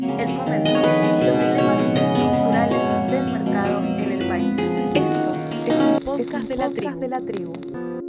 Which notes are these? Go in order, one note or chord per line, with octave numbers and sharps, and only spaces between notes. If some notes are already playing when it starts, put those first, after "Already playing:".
Already playing: F#3 A#3 C#5
C#3
F#3 A#3
D#3
G#3 B3 D#5
C#5
D#3 B4
G#3 B3
B2
G#3 B3
B2 C#5
G#3 B3
C#3 D#5
G#3 B3
C#3
G#3 B3
B2 C#5
A#3
B2
A#3
B2
F#3 A#3
B2
F#3 A#3
F3 B4
B3
F3 G#4
B3
D#3 F#4
A#3
D#3
A#3
B2 D#4
C#4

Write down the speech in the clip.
el fomento y los dilemas estructurales del mercado en el país. Esto es un podcast, de, la de la tribu.